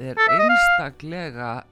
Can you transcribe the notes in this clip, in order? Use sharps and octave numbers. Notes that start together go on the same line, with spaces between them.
A4
E5
D#5
F5